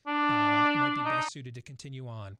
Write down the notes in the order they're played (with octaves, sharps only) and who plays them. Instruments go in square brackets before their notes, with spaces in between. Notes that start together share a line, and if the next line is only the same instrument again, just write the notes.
[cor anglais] D4
D#4